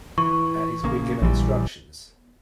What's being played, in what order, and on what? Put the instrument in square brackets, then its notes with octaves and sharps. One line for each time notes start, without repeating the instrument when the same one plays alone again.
[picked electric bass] E3 [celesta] C#6
[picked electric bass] A#1 C#3 A#3
[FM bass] A#1 [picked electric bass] D3 E3 G3